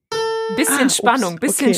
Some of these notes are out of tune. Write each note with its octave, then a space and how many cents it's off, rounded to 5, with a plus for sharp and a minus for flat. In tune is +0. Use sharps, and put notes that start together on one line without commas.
A4 +30